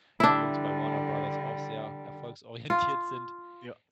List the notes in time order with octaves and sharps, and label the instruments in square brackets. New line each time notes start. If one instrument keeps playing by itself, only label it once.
[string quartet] D3 G3 [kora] D4 E4
[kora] F4